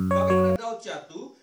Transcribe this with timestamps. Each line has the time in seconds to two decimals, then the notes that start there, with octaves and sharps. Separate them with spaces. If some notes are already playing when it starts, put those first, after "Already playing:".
Already playing: F#2
0.11 C#5
0.30 F#3 C#5